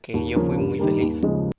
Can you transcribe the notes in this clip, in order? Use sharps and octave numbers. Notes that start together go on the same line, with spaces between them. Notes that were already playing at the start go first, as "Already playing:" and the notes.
D#2
C#3 F3 A#3 C#4
G2
D#3 G3 A#3
D#2
C#3 F3 G#3